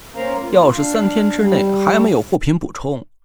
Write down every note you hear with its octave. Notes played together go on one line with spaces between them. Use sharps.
A#3 C#4 A#4 C5 F5 A#5
A#3 F4
D4 F5
G3